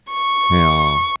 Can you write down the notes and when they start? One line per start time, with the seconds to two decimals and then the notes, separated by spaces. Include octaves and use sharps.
0.11 C#6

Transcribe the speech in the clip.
哎呀，